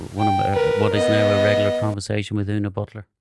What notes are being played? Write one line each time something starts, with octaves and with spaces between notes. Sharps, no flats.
G5
A#4 B4
B3 D#5